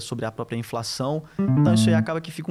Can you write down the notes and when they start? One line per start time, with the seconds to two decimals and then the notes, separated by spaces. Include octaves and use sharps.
1.39 G3
1.48 C3
1.57 D3
1.66 A2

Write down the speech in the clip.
sobre a própria inflação. Então, isso aí acaba que fica